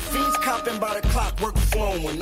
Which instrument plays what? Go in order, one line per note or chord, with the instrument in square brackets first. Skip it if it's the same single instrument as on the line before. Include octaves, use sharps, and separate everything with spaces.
[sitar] F#2 D4 D#5